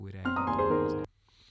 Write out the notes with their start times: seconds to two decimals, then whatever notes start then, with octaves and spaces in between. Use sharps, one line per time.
0.25 C4 C6 F6
0.36 A#5 D#6
0.47 D#2 G#5 C6
0.58 G#4 C5
0.70 D#3 A#4